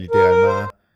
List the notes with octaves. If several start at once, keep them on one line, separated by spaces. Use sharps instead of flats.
A#4
A#4
C5